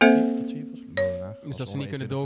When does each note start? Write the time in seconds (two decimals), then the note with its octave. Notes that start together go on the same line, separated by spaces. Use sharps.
0.01 A#3 C4 A4 C5 E5
0.97 C#5